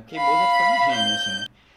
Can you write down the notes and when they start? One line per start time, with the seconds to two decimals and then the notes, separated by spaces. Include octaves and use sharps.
0.13 F5 B5
0.92 G6